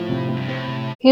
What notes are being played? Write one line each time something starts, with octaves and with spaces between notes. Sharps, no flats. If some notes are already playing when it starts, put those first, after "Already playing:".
Already playing: A2 F3
C3
C4
G2
A2 C4
C3